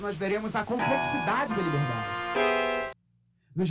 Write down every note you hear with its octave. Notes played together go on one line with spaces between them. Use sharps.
E2 D4 F#4 G#5
F3 A#3 F4
B3 G4 G#4 C5 E5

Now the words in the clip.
nós veremos a complexidade da liberdade. Nos